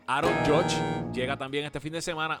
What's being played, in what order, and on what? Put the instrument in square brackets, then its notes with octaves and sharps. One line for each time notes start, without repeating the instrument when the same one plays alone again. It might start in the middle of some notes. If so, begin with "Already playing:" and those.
[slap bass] A#1 [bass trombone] E2 [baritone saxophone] D#3 [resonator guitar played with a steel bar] D#4 G#4 E5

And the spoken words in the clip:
Aaron Judge llega también este fin de semana.